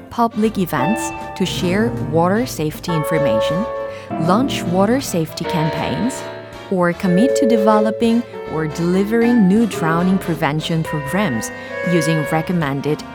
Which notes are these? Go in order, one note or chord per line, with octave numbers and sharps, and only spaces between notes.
E4 D5 G5 A5
A#1 A2 C3 D#3 A#3
A4 C#5
B1 A#2 G3 E4 F5
D4 F#4 A#4 D5 E5
A4 C#5
F#3 A4
E4
C#4 F#5
C#3 G#3 G4
C5 B5 A#6
B3
B4 C#5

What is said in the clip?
public events to share water safety information, launch water safety campaigns, or commit to developing or delivering new drowning prevention programs using recommended